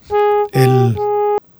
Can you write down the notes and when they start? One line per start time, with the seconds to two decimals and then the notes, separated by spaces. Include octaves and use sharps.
0.12 G#4
0.55 G4
0.97 G#4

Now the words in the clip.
el